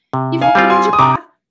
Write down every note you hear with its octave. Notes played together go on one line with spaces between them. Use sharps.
C3
F5 G#5
G3 C4 F4
G#5 C6
D#6
C3 A#5 D6